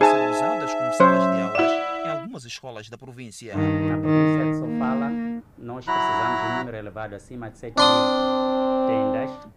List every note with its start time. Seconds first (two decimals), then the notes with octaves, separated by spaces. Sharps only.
0.01 D#4 G#4 C5 E5 G#5 A5
1.00 F#3 C#4 C5 C#5
1.55 E4 D5 F#5 E7
3.51 G2 D#3
4.05 D#3
4.66 A#3
5.87 F#3 E4 A#5 B5 F#6
7.78 C4 D4 C6 D#6